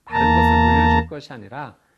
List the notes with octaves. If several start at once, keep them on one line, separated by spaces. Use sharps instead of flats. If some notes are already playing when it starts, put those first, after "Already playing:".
E2 A#3 A5 A#5